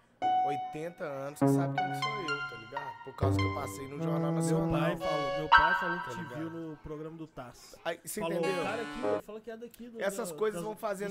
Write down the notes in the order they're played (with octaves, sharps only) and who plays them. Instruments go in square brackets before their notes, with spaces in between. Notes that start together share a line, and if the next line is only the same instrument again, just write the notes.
[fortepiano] F#5
[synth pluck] C#3
F#5
C6
F6
A#5
G2
C6
[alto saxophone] E3
[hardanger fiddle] C#5 F#5
[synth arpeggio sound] A#5 B5 C#6 E6 F#6 G6
[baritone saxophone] C#4
D3
[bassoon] G#2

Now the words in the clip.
80 anos que sabe quem que sou eu, tá ligado? Por causa que eu passei no Jornal Nacional. Meu pai falou, meu pai falou que Tá te ligado? viu no programa do TAS. Aí, você falou, entendeu? o cara aqui, ele falou que é daqui do Essas do- coisas das- vão fazendo